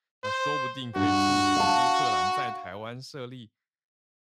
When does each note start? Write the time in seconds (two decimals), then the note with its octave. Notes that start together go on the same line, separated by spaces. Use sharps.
0.24 C5
0.96 G2 F#4
1.57 F5 A5